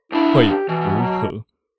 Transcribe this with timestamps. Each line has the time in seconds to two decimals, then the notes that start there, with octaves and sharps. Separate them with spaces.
0.12 B1 D4 E4
0.49 G4
0.69 B2 E3
0.99 F#3